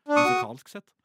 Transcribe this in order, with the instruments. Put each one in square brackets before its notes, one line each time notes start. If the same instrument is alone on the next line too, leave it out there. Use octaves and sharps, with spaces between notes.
[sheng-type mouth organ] D4
C#6 D#6
F#4